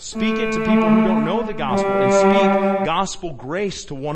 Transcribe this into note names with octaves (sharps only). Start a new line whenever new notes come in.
A3
G3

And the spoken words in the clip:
Speak it to people who don't know the gospel and speak gospel grace to one